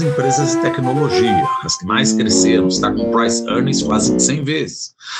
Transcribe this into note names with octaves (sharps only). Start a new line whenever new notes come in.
B4
G5
E4
G5
A#4
F#4
G5
C6
A2
F#2
G#1
A#2
F#1
D2
B1